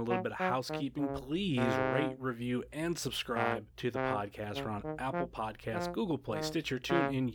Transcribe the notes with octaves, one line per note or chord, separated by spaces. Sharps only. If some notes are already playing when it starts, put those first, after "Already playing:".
F#3
F#3
D#3
C#3
C3
A#2
C3
C#3
D#3
F3
F3
D#3
C#3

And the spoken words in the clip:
a little bit of housekeeping. Please rate, review, and subscribe to the podcast. We're on Apple Podcasts, Google Play, Stitcher, TuneIn,